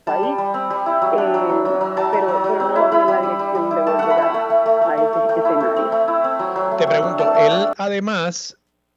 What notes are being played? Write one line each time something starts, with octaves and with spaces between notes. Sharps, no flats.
G3 A5
G3
G3
C4
G3
E4
F#3
D4
F#3
F#3
F#3
F#3
F#3 A5
F#3
F#3
F#3
C4
E4
E4 B5
G3
G3
G3
G3
E4
A3 A5
A3 F#5
B5
E4 A5
A3 G5
A3
A3
A3
A3
A3
A3 G5
E4
A3
C4
A3
E4
C4
F#3
F#3
A3
A3
D4
A3 A5
A3
D4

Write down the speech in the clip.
país, pero, pero no lo vi en la dirección de volver a, a ese escenario. te pregunto, él además